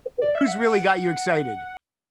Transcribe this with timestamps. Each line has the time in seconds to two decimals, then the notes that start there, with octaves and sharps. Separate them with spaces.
0.22 D5
0.35 E5
0.48 F#5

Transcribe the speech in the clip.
who's really got you excited?